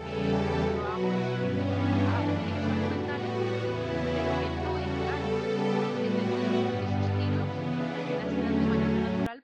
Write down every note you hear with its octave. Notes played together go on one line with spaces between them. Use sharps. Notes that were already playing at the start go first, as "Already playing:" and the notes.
Already playing: E2 C#3 E3 G3 A4
G4
B2 F#3 B3 F#4
E4
G2 E3 G3 B3 C#4
D4
F#2 C#3 E3 A3
E4
A2 G3 B3 F#4
F#4
E2 C#3 E3 B3 E4
F#4
E2 C#3 G3 F#4
A4
C#3 G3 B3 A4
G4
A2 G3 B3 F#4
E4
G2 D3 G3 B3
C#3 E3 B3
D4
E2 D3 F#3 A3 C#4
C#4
A2 F#3 A3 C#4